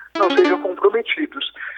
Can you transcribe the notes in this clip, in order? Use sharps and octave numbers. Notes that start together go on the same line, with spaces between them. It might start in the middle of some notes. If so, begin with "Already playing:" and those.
E4
F4
C#4
G#4
D4